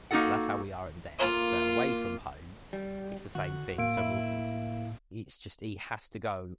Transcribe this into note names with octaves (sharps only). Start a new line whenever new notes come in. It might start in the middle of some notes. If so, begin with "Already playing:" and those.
A#3 D#4 F#4 A4 F#5
A#3 F4 F5
G3
D3 F#4
A2 A#3 D7
E4